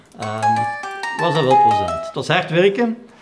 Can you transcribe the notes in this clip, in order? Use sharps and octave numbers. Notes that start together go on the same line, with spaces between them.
C#6
G#5
D5
G4
A#5
A5
A#5
G#4
D#5
E5